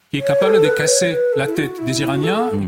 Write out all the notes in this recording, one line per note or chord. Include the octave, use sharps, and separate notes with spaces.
C#5
A4
B4
C#5
B4
A4
E4
F#4
E4
E4
F#4
A4
A4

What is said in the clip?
qui est capable de casser la tête des Iraniens et hmm.